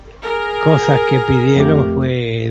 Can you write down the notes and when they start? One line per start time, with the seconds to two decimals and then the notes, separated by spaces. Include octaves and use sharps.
0.25 G#4 A#4
1.56 F2 A3 G4